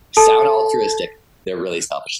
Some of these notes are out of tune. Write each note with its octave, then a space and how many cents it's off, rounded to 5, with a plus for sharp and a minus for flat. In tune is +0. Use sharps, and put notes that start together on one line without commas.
A4 +0 A5 -20